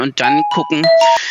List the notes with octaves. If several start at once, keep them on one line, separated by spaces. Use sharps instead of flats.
G#5
B5
E5
A#5